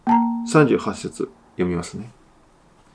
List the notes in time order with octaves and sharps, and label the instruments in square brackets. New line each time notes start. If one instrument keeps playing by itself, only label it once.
[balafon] A#3 A5 A#5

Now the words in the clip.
38節読みますね。